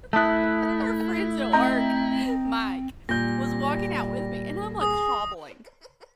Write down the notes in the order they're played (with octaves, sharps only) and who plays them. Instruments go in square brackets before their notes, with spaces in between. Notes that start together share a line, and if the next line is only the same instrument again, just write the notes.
[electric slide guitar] A3 E4 [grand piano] A5 D#6 F#6
[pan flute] C4 [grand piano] D#5 A#5 G6
[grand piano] A#2 G6 [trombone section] G3 [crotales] A#6
[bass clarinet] G#4 [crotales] D#6